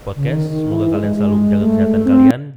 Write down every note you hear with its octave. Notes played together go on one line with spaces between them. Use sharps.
C#3
D#3
D#3
E3
G#3
G#3
A3
C4